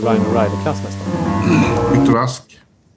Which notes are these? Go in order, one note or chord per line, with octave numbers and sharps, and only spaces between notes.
A2 A3
G2 G3
F2 F3
G2 G3
F3
E2 E3
G2
A2
G2
A#1 A#2
A#1 A#2
C#2 C#3